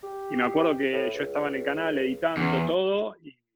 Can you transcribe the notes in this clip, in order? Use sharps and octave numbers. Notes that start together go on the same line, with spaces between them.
G4
A2
C#2
E2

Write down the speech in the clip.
Y me acuerdo que yo estaba en el canal editando todo y,